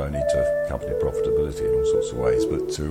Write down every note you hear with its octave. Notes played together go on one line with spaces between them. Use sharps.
E5
D5
A4
B4
A4
A4
B4
A4
E4
F#4
F#4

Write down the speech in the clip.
only to company profitability in all sorts of ways, but to